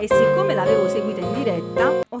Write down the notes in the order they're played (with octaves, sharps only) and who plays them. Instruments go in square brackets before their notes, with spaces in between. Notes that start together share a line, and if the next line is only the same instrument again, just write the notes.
[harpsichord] D#2 D3 G3 [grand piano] C5
[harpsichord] B2 G#3 C#4 [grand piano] C#5
[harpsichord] A#2 F3 G#3
[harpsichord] B2 F#3 A#3 [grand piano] C5